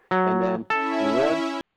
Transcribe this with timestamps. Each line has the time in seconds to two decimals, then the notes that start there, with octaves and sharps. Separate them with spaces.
0.11 F#3
0.70 C#4 E4 A4 E5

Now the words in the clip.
and then once